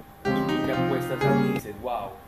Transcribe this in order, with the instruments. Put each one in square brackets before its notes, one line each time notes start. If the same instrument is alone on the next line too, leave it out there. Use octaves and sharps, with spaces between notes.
[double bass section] C#3 F3 G#3 C4 [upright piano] G4
[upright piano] D#4
[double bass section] C3 F3 C4 [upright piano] F4
[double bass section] C#3 G3 A#3 C#4 [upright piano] G#4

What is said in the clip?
Y tú te acuestas allí y dices, wow,